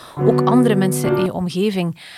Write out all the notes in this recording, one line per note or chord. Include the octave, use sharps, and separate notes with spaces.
D3 F#3 B3
A#2 A#3 D4 F#4